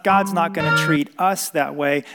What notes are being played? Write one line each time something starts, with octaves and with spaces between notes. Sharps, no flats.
G3 B5 C#6
D#3 A#4 C#5 D5 F6